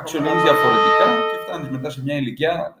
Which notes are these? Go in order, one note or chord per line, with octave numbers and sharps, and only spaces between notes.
A4 D#5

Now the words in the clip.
αξιολογείς μετά από αυτό. διαφορετικά και φτάνεις μετά σε μια ηλικία.